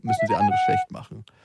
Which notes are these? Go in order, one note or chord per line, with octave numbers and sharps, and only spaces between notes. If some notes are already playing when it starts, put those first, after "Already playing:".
F#5
E5
A#5
G#5
F#5